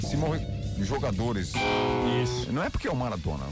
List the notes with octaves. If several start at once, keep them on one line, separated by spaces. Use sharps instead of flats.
G#1 C#2 G2
G#2 B2 G5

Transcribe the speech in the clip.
Se morrer jogadores. Isso. Não é porque é o Maradona.